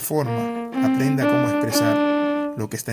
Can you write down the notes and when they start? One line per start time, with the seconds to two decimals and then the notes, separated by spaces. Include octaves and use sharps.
0.24 A#3
0.73 C4
1.21 D4
1.70 D4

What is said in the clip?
forma, aprenda cómo expresar lo que está